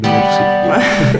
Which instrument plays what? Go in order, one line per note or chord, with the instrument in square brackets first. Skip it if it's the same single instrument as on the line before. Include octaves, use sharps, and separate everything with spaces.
[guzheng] G3 B3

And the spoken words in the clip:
ben depressief.